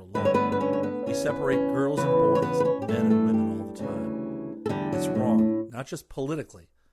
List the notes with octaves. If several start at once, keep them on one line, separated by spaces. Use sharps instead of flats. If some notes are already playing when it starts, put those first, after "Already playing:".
G2 D3 B4
C#5
B3 B4
B4
C#4 C#5
C#5
B3 B4
E2 C#3 E3 C#4 C#5
B3 B4
C#4 C#5
E2 C#3 E3 B3 B4
C#5
B3 B4
B4
C#4 C#5
G4
G2 E3 A3 A4
A3 A4
G3 G4
D2 C#3 E3
A4
E2 D3 G3 G4
F#3 F#4
A2 A3
A2 A3